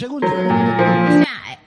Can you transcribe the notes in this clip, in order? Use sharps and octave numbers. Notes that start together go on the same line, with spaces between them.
F#3
A#2
F3
D4